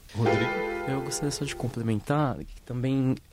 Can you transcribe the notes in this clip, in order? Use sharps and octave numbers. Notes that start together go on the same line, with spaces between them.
G#3 F4 G4 A4 B4 F5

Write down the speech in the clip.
Rodrigo? Eu gostaria só de complementar que também